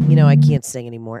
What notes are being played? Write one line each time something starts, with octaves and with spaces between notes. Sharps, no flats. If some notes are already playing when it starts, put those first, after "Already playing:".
Already playing: D3 F3 A#3